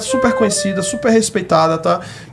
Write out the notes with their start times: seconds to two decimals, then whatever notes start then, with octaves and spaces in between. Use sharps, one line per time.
0.08 C5
0.49 D#5
0.55 D5